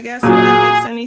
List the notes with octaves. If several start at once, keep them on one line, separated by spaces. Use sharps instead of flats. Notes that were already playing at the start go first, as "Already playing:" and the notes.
A#2 F#3 G#4